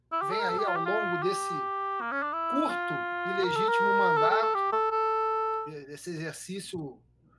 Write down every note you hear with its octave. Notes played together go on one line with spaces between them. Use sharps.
E4
G4
A4
A#4
A4
G4
F4
G4
F4
G4
A#3
C#4
D4
E4
F4
A#4
A4
A#4
A4
A4
A4
G4
A4
A4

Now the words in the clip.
vem aí ao longo desse curto e legítimo mandato, esse exercício